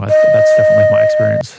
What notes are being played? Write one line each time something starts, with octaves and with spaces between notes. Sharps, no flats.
D#5